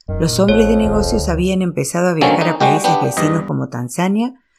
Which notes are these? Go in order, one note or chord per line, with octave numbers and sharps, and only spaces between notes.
F1 F#2 D#3
A#2
A1 F2 C#5
D1 A#1 D#2
D2
D3 D#3 F#3 A#3 C4 C#4
D#4
G3 G#3 F#4 G4
B3 D4 G4
E2 G2 D#5